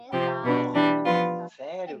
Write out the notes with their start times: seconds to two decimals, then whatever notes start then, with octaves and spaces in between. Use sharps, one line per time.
0.12 C3 F3 C4 G4
0.44 B2 B3 D4
0.73 E3 G3 D4
1.05 F3 B3 F4